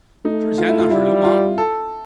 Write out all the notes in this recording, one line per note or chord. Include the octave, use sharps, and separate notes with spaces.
A3 D#4
F4
E4
F4
G3 E4
F4
A4